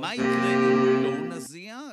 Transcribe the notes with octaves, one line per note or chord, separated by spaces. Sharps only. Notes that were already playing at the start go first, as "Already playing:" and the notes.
C3 A#3 G4